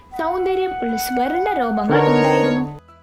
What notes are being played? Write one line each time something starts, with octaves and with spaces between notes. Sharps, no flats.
F#5
D3 D#4 A#4 B4 C#5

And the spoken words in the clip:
സൗന്ദര്യം ഉള്ള സ്വർണ രോമങ്ങൾ ഉണ്ടായിരുന്നു.